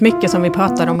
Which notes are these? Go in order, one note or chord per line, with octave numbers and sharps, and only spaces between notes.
E4
F4
E4
E4
F4
B3